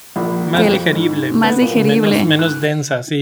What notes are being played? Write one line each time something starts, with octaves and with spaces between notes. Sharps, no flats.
A#1
F2
G#2
B3
A#2
G#2
F#6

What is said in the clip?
Más digerible. Más digerible. Menos, densa, sí.